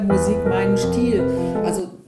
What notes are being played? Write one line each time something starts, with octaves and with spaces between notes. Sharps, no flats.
E2 B4
E2
B2 A#4
B2
F2
F2
C3 B4
F3
G#3 A4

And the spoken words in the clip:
Musik meinen Stil. Also